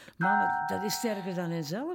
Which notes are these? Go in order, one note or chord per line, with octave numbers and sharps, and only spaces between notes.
F#5 G5 A#5 E6 F#6 G6